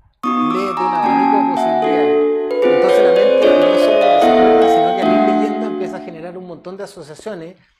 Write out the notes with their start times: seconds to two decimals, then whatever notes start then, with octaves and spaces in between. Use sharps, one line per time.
0.23 B3 D#4 F#4 C#6 D#6
0.51 D6 E6
0.77 G#5 A#5
0.96 G#5
1.03 A#3 C#4 F#4 G5 A5
1.57 E5 F#5
1.82 D4 F#4 A4
2.51 B4
2.62 C4 F4 G#4 C5
2.89 B4 C#5
3.16 C5 D5
3.42 D4 F4 G#4 C#5 D#5
3.62 C5 D5
3.82 D5 E5
4.01 D#5 F5
4.22 B3 E4 A4 E5 F#5
4.62 F5 G5
5.02 A3 D4 F#4 E5 F#5